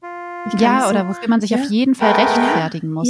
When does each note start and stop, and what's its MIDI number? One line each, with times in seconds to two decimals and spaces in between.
0.03 1.23 65
2.01 2.58 56
2.01 2.58 57
2.01 2.58 59
2.01 2.58 70
2.01 2.58 71
2.01 2.58 79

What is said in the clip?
Ja, so, oder wofür man sich ja, auf jeden Fall rechtfertigen ja, muss.